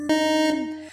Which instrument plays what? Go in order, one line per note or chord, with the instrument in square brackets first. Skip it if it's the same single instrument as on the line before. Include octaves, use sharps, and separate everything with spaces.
[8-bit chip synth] D#4